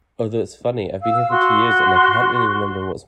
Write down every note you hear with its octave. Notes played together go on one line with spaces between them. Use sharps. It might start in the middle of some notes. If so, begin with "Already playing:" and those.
F5 E6
F#4 C6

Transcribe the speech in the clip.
Although it's funny, I've been here for two years and I can't really remember what's